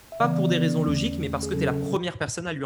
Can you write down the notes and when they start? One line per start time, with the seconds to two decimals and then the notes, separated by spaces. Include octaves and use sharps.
0.12 E5
0.20 C#3 E3 B3 D5
0.87 E2 D3 A3 C#4
1.43 G#4
1.53 C#3 F#3 C#4 A4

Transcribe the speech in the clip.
pas pour des raisons logiques, mais parce que tu es la première personne à lui